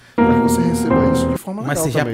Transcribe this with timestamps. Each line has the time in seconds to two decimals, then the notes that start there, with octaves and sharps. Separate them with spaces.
0.18 F1 E2 B2 A#3 A#4
0.90 F1 E2 B2 C4 C5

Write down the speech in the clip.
para que você receba isso de forma Mas legal você já também.